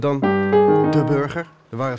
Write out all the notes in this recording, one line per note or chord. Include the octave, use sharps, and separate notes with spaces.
G2 G4
G#4
D#3
D#4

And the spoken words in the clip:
dan de burger? Er waren